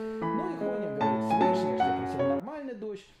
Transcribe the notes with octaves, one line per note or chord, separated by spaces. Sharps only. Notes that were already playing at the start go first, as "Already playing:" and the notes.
Already playing: A3
E3 B5
G#3
A2 A5
G#5
F#3 A5
F#2 F#5
C#3 C#5